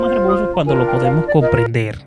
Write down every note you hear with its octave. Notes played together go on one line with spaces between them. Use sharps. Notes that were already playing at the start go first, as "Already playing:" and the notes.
Already playing: F4 C5
G6
D#6
A#5
D4 F4 A#4 G#5
G5
F5
D5
F4 A#4 D#5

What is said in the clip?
más hermosos cuando lo podemos comprender.